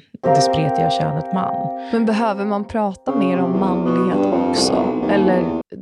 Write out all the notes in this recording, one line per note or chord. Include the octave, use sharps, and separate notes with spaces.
C4 G4 A#4 F5
C#3
C3
E2
B2
G2
F2
C2
B1
D#2
E2